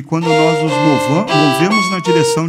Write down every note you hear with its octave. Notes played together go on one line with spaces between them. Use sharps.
A#4 F5
D4 C5
E4 G4
C#6
A#4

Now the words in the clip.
quando nós nos movemos na direção